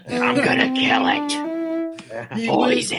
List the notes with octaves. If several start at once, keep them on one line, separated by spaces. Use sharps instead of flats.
B3
C4
D4
E4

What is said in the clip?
I'm gonna kill it. He went, Poison.